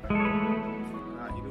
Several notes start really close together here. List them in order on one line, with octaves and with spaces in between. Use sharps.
G#3 A4 C#5 B4 A3